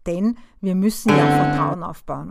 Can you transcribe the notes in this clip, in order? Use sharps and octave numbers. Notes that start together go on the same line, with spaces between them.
G1 A2 D3 C4 C#4 F#5 G#5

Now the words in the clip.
Denn wir müssen ja Vertrauen aufbauen.